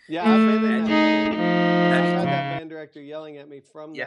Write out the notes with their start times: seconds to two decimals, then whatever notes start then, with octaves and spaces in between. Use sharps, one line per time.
0.22 A3
0.88 D#4 G#4
1.35 F3 D#4
2.24 C#3